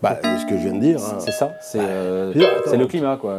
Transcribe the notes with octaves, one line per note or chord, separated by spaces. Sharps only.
A#3 D4 E5 B6
D#5
F#4 G4 A#4 B4 D5 D#5